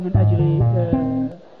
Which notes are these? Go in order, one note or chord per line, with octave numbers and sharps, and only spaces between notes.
G#2
D3
A#2
C4